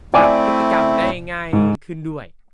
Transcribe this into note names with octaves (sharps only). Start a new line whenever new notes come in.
A3 C4 E4 D5 G#5 D6
G#2 C#3